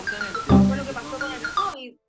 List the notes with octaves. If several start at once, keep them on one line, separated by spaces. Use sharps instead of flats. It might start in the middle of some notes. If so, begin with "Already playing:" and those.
G6
F6
E6
E2 C3 G3 C4 D6
F6
F6
D6